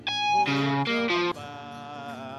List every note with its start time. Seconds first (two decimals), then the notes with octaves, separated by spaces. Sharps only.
0.09 G#5
0.47 C#3
0.87 A#3
1.10 F3